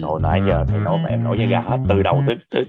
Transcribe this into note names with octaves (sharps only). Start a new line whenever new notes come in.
F#1
G2
C2
G#2
E3
A#2
A#2
C3
F#2
C#3